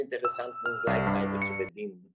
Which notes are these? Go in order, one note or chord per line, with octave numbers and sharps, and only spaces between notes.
E6
F6
C2
G2
C#7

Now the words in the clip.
Interessanten gleichzeitig zu bedienen.